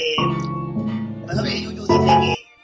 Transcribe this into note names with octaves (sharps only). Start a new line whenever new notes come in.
C#2 C#3 E3 G#3 C#6
A2 G#3
E2 B2 G#3
F#2 C#3 F#3 A3 B5
G#5